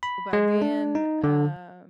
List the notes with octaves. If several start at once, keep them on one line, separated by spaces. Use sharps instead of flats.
B5
G#3
D4
D#4
D3